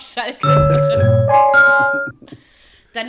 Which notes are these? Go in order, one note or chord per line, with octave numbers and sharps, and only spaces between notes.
D3 C#5 E6
G2 A#2 G#6
D5 G#5 C6
F6